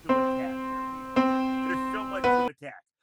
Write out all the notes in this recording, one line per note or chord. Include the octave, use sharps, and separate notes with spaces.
C4 C5
C4 C5
B3 B4